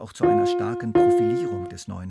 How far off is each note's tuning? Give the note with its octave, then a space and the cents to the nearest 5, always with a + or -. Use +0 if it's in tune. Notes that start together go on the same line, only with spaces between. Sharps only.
F4 +20
F4 +10